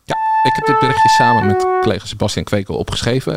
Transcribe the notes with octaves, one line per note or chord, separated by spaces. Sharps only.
A5
A4
A5
F#4